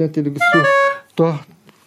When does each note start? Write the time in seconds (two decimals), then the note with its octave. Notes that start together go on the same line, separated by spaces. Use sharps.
0.41 F5
0.52 D5
0.64 C#5